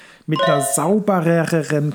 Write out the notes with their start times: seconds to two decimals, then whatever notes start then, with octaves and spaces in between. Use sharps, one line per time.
0.36 C6
0.39 C#5
0.43 E5
0.47 F5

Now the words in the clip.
mit einer saubereren